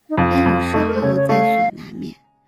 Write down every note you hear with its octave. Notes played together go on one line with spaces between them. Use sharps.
D#4
F2 F4
F2
A3 D#4
A#4
C5
C#3 C#5
C#5
A3 F5